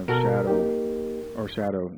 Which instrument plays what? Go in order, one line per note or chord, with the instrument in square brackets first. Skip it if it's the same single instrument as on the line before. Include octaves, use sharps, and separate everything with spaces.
[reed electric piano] B2 F#4 A4 [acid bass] A#4
[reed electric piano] A#3 D#4 G4